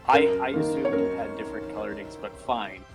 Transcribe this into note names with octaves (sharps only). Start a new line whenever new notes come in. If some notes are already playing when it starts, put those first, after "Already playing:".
F#2 A#4
D#3 A#3
C#5
F#2 A#4